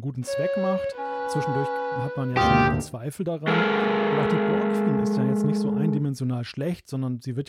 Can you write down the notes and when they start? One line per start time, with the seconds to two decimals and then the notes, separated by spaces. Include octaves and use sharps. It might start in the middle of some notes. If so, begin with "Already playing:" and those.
0.25 C#5
0.98 C#4 B4
2.37 G#1 D2 A#3 F4 G4 D#6
3.47 G#3 A4 A#4